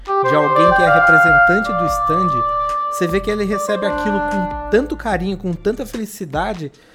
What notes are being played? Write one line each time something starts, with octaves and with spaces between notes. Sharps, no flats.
G4
C5
C5
D5
G5
F5
F5
D5
D5
C5
D4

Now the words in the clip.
de alguém que é representante do stand, você vê que ele recebe aquilo com tanto carinho, com tanta felicidade,